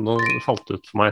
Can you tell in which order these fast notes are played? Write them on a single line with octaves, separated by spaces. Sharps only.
C6 A6 A#6 D7 D#7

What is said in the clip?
Nå falt det ut for meg.